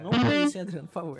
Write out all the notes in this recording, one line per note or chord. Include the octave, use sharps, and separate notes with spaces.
A#3
B3
A#2
D4